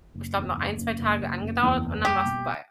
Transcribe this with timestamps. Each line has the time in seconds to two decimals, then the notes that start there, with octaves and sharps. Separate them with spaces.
0.14 F#1
0.36 E2
0.57 F#1
0.78 F#1
0.99 F#1
1.20 F#1
1.41 F#1
1.63 E2
1.84 F#1
2.05 G3 G4
2.25 B2